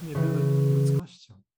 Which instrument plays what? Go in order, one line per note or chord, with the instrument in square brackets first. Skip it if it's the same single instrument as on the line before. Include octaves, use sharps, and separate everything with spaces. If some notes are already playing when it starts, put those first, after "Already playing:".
[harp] C#3 E3